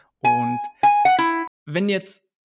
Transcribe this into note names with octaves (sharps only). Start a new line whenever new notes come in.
G#5
G#5
F#5
E4